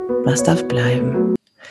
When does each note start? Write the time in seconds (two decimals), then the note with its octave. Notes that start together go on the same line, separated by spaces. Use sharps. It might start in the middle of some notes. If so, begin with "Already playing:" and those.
Already playing: F#4
0.09 B3
0.24 B3
0.39 C#5
0.53 F#4
0.69 B3
0.84 B3
0.99 A3
1.14 F#3